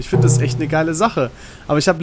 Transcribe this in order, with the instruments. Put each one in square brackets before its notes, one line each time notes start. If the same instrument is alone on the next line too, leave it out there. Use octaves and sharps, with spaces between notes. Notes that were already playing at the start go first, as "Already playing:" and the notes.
[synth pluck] B2 D#3